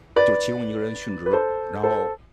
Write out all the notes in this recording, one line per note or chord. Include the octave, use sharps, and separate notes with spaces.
B4 D5
B4
A4 C5
A4 C5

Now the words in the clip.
就是其中一个人殉职，然后